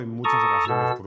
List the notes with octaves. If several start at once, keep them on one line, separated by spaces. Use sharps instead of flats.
A4 A5 A#5 C#6 D#6
B2 A4 E6